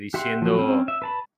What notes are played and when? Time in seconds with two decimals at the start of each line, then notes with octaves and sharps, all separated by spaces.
0.14 G4 E5 F#5 C6
0.42 F3 F#3
0.59 C4 C#4
0.88 E5
1.02 B4 A5 B5